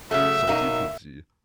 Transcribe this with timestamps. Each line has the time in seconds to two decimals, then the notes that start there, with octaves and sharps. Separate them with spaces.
0.11 C#3 F#3 A3 E5
0.47 B2 F#3 A#3 D#4